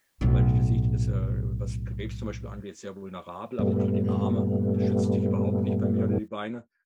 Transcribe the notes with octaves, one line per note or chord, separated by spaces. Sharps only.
B1 A2
G2 A#2 G3 A3 B3